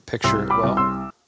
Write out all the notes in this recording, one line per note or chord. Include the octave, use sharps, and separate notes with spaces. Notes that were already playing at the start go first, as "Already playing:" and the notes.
C2 C6 E6
B5 D6
C2
C6 E6